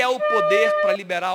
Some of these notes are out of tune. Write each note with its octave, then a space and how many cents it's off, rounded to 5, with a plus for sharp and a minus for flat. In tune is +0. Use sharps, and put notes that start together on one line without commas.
D5 +45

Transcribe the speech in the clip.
é o poder para liberar